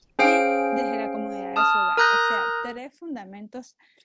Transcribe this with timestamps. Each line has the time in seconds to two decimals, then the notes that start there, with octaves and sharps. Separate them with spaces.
0.19 C#4 G#4 C5 F5 G5 D7
1.56 A5 D#6 F6
1.97 A#4 A#5 D#6 F#6 G6 A#6